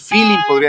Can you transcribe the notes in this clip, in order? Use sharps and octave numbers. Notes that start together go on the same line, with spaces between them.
G#4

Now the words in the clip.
feeling, podría